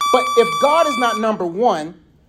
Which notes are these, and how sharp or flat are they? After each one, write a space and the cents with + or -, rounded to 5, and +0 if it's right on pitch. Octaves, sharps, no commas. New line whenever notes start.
D6 -25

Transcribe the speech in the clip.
But if God is not number one